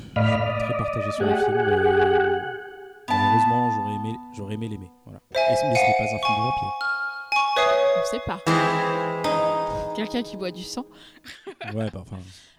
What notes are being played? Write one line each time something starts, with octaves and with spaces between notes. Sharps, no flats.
A2 D5 D#5 F5 B5 F6
D5 D#5
G4 G#4 F#5
B3 A5
C5 E5 G#5
F5 F#5 C#7 D#7
G#5 C#6
F6
G#5 C#6
B4 C#5 E5 D#6 C7
E3 G#3 C4
D#4